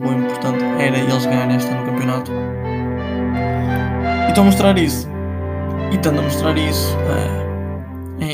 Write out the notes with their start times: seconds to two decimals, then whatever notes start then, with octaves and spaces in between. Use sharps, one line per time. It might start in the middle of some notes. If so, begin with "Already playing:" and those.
Already playing: B2 B3 D4
0.18 B4
0.54 C5
0.89 D5
1.23 E5
1.58 D5
1.93 C5
2.28 E2 B2 G3 B4
2.63 A4
2.98 D5
3.33 F5
3.68 G5
4.03 F5
5.08 F2 D3 G3 C4
5.78 E5
6.13 D5
6.48 C5
6.83 B4
7.88 F2 C3 G3